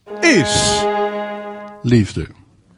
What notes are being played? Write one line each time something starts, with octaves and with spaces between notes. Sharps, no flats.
G#3 G#4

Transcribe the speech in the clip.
is liefde.